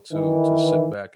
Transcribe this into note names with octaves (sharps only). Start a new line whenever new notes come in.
D#3 E3